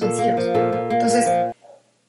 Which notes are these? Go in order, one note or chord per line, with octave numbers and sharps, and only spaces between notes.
A#2 A4
A#3
F3
A#2 A4
A#2
A#3
A#2
F3